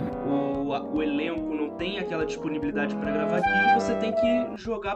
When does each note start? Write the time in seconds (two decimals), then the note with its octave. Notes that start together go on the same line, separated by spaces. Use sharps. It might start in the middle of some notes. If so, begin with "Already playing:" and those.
Already playing: E2 C#3 G3 B3
0.26 C#4
0.62 G#2 G3 A#3 C#4
1.31 G2 G3 A#3 D#4
1.66 E4
2.01 E2 D#3 A#3 C#4 G#4
2.36 A#4
2.72 E2 C#3 E3 G#3
3.06 E5
3.41 G2 E3 G3 G5
3.77 E5
4.12 G#2 G3 A#3 E5